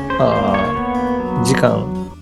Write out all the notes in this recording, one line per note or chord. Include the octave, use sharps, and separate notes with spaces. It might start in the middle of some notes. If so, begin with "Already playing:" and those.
Already playing: C#3 C#4
C5
A#3 C5
C#5
B3
F#3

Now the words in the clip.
あー時間